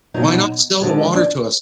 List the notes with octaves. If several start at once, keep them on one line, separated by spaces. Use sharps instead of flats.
B2 F#3 D#4
D3 F3 G#3
D4